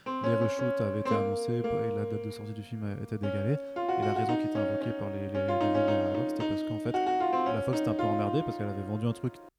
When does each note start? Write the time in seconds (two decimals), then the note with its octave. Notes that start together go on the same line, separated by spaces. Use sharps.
0.06 C4
0.24 C#4
0.41 C#4
0.59 C#4
1.05 C4
1.11 A#3
1.64 A#3
3.23 C#4
3.76 F4
3.89 F#4
4.03 F#4
4.16 F#4
4.29 D#4
4.55 C#4
4.81 C#4
5.35 C#4
5.48 F4
5.61 D#4
5.75 C#4
5.88 D#4
6.15 D#4
6.40 D#4
6.94 F#4
7.07 F#4
7.20 F4
7.33 C4
7.46 C#4
7.73 D#4
7.99 F4